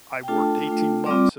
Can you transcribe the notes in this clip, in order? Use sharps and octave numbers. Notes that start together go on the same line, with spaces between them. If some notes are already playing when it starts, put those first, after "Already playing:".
G5
A3 D4 F4 A4 A5
A3 D4 F4
G3 C4 F4 D5 D6